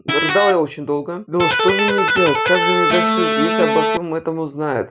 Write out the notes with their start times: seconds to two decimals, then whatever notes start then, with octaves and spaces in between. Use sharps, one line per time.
0.09 E4
0.29 F#4
1.40 A4
1.51 B4
1.59 A4
1.69 B4
1.79 A4
1.88 B4
1.98 A4
2.08 B4
2.17 A4
2.26 B4
2.35 A4
2.46 B4
2.54 A4
2.91 A3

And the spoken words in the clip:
Рыдала я очень долго. Думала, что же мне делать, как же мне дальше, если обо всем этом узнают.